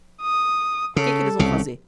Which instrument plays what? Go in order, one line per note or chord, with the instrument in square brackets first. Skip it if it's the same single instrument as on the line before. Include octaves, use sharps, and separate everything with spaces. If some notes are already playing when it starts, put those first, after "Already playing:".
[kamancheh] D#6
[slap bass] C#3 [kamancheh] A4
[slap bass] C2 C#3